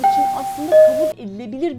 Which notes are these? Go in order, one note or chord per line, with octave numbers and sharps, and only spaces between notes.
G5
D#5